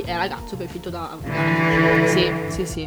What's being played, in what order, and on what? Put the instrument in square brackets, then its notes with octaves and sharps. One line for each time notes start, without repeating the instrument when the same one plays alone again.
[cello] D3 E3